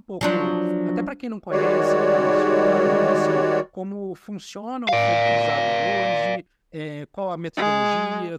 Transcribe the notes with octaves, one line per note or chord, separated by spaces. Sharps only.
F3 F#3 D4
D#3 G3 G#3 F#4 C#5 D5
D5 F5
G#3